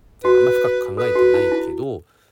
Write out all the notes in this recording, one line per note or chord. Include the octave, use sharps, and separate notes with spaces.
F#4 B4
A4 B4
F#4
E4
E4